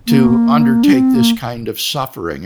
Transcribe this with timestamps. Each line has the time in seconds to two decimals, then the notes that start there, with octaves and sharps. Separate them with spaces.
0.07 A#3
0.83 D4
0.93 C4
1.15 A#3